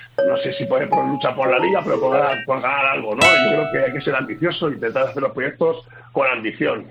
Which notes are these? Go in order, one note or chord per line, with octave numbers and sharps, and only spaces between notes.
C#5
G#5
F#4 B4 C5 D#5 G5
E4 A5 A#5
B6
E4 G#4 A4
G#4 C5 C#5 F#5
G6 A#6 D7 E7 F7
E5 F#5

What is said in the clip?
no sé si puede luchar por la liga, pero por ganar, ganar algo, ¿no? Yo creo que hay que ser ambicioso, intentar hacer los proyectos con ambición.